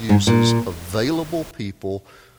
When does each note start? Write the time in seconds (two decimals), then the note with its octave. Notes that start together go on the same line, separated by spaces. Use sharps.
0.09 G#2
0.27 A#2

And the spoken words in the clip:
uses available people